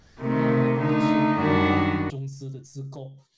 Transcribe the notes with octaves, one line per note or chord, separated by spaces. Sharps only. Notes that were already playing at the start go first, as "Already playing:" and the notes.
C3 D#3 A3
D3 A3 D#4
F#2 D#3 G3 D4 F#4